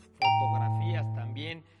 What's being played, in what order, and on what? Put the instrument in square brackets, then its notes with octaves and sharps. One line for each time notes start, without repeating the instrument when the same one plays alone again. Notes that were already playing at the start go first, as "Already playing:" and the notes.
[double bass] A2 [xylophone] G5 A#5